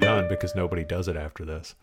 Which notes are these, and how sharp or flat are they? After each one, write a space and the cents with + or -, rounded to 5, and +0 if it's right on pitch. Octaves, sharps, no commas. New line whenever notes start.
D5 +15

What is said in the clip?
done because nobody does it after this.